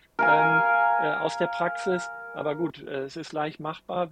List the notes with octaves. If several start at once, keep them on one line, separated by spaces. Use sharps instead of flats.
A#4 F5 G#5